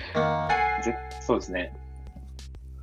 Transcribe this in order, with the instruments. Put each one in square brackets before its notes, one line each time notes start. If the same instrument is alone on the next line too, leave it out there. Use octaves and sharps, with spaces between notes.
[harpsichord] D#3 A#3 F#5
[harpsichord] A4 [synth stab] F#5 G#5 C7